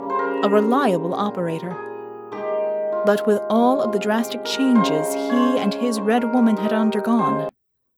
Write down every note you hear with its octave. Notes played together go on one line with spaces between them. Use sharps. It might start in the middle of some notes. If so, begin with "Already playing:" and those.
Already playing: C#3 G3 A#3
C5
A#4
A#2 G3 A#3
G#4
D#3 G#3 G4
F4
C3 F3 G#3
F4
G4
A#4
C#3 G#3 C5
C#5
C5
C#5
D#3 A#3 C5
A#4
G4
D#4
C#3 G#3 C5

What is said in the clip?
a reliable operator. but with all of the drastic changes he and his red woman had undergone.